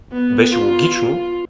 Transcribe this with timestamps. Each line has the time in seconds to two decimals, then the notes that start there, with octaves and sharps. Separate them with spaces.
0.12 B3
0.52 F4
0.88 F4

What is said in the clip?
Беше логично